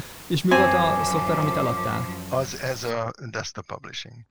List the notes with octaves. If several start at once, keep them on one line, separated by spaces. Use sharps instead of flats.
F#2 F3 C4 G#5 D6